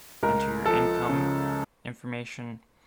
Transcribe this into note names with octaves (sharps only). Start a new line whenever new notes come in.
C#2 A#4
F3 A4
C#3